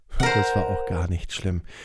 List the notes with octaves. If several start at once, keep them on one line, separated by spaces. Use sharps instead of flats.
A#4 C5 F#5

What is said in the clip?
Und das war auch gar nicht schlimm,